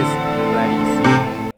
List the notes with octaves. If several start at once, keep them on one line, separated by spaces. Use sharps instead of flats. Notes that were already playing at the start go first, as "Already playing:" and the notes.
Already playing: A2 D3 E3 C4 A4
C3